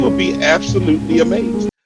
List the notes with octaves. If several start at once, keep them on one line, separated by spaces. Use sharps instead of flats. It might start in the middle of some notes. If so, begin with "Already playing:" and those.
Already playing: C#2 C#3 C#4
C#2 C#3
A#3
G#3